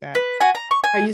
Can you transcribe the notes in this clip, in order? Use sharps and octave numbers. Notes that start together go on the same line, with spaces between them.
B4
F#4 G#5
A#5
C#6
G#5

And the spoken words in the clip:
that. Are you